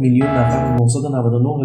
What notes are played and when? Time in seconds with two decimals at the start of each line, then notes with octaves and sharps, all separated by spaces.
0.21 D#2 E5 G#5
0.47 D#3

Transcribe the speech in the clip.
میلیون نفر و 999